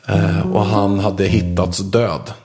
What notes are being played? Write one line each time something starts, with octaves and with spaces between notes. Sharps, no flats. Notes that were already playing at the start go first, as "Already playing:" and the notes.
E3
F#3
D4
F2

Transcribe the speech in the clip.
Eh, och han hade hittats död.